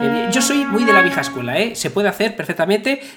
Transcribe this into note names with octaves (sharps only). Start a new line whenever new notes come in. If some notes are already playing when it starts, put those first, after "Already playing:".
Already playing: A#3
C#4
C#5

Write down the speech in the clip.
yo soy muy de la vieja escuela, Se puede hacer perfectamente